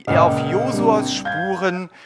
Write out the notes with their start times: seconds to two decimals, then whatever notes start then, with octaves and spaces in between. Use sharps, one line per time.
0.07 C#2 A#2 C#3 D#5 F#5 F6
0.73 G3 C4 D4
1.25 F5 G6 G#6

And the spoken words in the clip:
auf Josuas Spuren